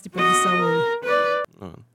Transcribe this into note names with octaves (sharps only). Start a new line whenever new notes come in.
F#4 D#5
A#4
B4 D5